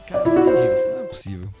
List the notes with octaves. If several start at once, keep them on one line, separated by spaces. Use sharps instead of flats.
D5
E4
F#4
C5